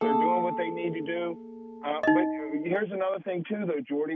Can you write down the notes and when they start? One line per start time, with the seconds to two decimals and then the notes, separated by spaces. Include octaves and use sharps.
0.01 A#3 G#4 A4 A5
2.03 D#4 D#5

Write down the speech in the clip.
They're doing what they need to do. Uh, but here's another thing too, though, Jordy.